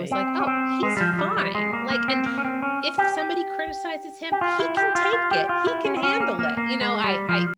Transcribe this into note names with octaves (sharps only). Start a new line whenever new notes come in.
C4
C#4
C4
G#3
G3
F3
F3
G3
G3
G#3
A#3
A#3
C4
A#3
C#4
C4
C#4
G4
G4
F4
E4
G4
F4
F4
G4
F4
E4
C#4
C4
C#4
A#3
A#3
A#3
G#3
G3
F3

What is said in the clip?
was like, oh, he's fine. Like, and if somebody criticizes him, he can take it. He can handle it. You know, I I